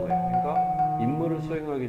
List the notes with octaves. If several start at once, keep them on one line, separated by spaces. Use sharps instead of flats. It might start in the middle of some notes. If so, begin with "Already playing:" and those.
Already playing: F3 C#5
F#5
F#5
D#3 F#5
F#5